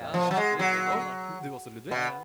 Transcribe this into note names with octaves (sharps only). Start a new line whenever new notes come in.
F3
F#3
G#3
F#3
B2